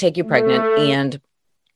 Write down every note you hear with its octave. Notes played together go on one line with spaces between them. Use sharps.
A3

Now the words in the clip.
take you pregnant and